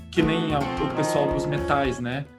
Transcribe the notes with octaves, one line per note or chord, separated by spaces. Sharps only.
D3 A3 B3 F#4
F3 C4 F4 F#4
D#3
C#4